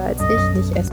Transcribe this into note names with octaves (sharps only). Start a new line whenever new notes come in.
F#2 D#5
E2
F#2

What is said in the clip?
als ich, nicht erst